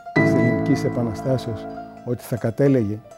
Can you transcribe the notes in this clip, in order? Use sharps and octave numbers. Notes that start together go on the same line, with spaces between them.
A1 A2 E4 B6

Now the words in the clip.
της ελληνικής επαναστάσεως ότι θα κατέλεγε,